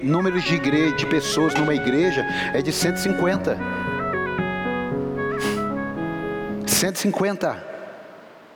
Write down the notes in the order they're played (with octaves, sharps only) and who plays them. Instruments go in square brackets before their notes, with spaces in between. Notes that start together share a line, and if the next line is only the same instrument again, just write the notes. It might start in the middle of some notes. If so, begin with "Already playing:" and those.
[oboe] E5
C#5
B4
G#4
[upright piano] C#4 [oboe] F#4
[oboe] F#4
G#4
[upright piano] C#3
[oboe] C#5
B4
[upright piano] C#3
[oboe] B4
[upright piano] G#3 [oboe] C#5
[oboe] E5
C#5
[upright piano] C#4 [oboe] F#5
[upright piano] C#3 [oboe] F#5
[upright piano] C#4 [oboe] G#5
[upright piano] F#2
F#4
[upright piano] F#3 [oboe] F#5
[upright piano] C#4
F#2
[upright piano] B3 [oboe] B4
[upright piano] C#3
[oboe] E5
[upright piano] F#4 [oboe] C#5
[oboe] B4
[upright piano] F#3 [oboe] G#4
[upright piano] B3
C#3
[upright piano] G#3 [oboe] C#5
[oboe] E5
C#5
[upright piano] G#2
[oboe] E5
[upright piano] C#4
[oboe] C#5
[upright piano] E3 [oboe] G#4
[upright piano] G#3
G#2
[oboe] G#4